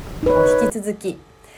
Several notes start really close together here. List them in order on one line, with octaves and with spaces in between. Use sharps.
D#4 B4 C#5